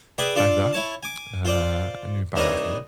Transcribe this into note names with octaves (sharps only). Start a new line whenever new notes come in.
G#4 B4 D5 E5 G5
D4 F4 A4 D5
E4 C#5 A5
G#5 D6
F4 C5 D5
C2 E3 D4 D#4 C#5 D#5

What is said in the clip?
Vijf dagen. Eh, en nu een paar dagen hier.